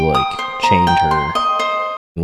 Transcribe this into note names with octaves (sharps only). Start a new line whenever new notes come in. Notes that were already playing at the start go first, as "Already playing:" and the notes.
Already playing: G5
D#6
C5
A#5
G5
C6
D#5
C5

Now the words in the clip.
like chained her and